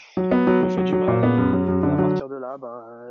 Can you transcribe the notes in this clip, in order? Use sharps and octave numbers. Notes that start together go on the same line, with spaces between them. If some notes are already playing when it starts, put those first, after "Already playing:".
F#3
B3
F#3
F#3
F#3
F#3
A#2
B3
F#2
F#3
F#2
D3
F#3